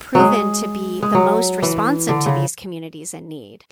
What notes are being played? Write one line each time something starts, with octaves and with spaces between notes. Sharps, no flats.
F#3 G#3
G#3
F#3
E3
D3
C#3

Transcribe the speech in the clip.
proven to be the most responsive to these communities in need.